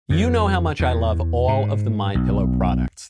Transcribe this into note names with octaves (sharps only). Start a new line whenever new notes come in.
F2
E2
G#2
B1